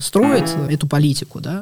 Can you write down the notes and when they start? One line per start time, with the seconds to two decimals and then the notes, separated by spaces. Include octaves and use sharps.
0.23 A2
0.32 C#3
0.41 E3